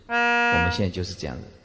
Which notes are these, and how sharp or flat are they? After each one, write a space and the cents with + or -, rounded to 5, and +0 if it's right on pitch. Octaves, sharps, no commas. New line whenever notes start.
A#3 +35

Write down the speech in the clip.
我们现在就是这样子